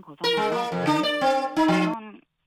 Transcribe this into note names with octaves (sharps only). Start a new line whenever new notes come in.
A#4
G#3
A#3
F2
D4
D5
C4
D#4
F3